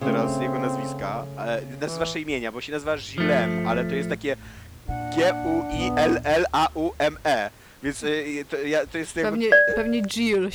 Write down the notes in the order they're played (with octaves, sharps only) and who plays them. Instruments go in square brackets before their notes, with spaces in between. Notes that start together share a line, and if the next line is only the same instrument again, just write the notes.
[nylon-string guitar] C#3 A3 [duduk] C4
[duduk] E3
[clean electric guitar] F3 A3
[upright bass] A#2 [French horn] D4 [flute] F#5
[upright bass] A#1 [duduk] B3
[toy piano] D5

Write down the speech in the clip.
teraz jego nazwiska, e, nazywa imienia, bo się nazywa Gilem, ale to jest takie G-U-I-L-L-A-U-M-E. Więc y, to, ja, to jest. Pewnie, jakby... pewnie Gilles